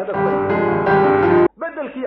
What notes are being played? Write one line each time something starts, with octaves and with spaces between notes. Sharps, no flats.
G#1 G3 G4
G2
F3 G#3 G#4
G#1
G#1 G3 G4
G2
F3 F4
D#4